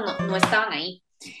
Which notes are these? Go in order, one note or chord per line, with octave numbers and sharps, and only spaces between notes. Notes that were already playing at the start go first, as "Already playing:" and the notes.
C#5
F3 C5 D5
C#5 D#5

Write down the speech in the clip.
No, no estaban ahí.